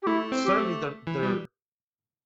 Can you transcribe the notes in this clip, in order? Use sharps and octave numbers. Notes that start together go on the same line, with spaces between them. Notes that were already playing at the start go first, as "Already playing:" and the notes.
G4
A3 E4
C4
G4
A3
E3
G3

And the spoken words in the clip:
Certainly they're, they're,